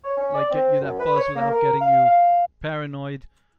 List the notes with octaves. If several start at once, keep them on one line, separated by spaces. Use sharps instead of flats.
C#5
C#4
D5
C4
F#2
B4
C#5
A#3
A#4
F5
F5